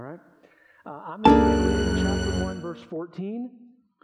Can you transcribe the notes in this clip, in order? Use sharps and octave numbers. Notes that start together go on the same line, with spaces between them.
C#2 F#2 A#3 D4 G#4 A4 A5 F#6